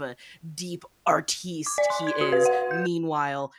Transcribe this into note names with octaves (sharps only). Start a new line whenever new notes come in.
D6
D5
C6
G#6
F#4
B4
F#5
G6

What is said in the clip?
a deep artiste he is. Meanwhile,